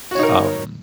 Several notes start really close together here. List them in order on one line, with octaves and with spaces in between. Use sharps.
F#4 C#5 D#4 A#4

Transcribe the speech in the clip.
ähm,